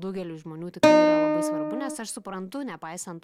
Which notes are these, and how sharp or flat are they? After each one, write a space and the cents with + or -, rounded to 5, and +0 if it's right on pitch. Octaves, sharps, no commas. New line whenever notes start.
D#4 -35